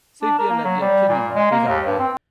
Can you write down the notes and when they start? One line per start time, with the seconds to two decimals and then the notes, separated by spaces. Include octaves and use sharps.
0.22 D4
0.39 A#4
0.50 A#3
0.64 F#3
0.81 G3
1.09 A#2
1.35 G#3
1.52 A#3
1.68 D#2
1.86 G2
1.99 C4